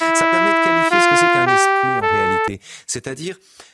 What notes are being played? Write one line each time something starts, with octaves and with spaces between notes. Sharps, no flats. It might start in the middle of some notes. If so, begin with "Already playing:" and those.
Already playing: E4
F4
G4
A4